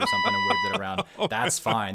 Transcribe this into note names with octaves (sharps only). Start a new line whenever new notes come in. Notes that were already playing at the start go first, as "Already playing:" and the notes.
B5